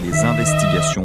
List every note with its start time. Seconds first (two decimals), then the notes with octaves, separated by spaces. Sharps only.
0.12 D#3 E5
0.46 D#3 D#5